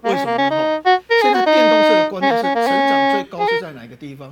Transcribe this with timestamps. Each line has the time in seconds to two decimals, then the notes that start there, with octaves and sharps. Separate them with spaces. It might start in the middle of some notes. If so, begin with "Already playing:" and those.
0.04 A#3
0.13 C#4
0.26 A#3
0.38 C#4
0.50 D#4
0.86 F#4
1.10 A#4
1.22 G#4
1.34 F#4
1.46 D#4
2.22 C#4
2.31 A#3
2.43 C#4
2.55 A#3
2.67 C#4
3.39 G#4
3.48 A#4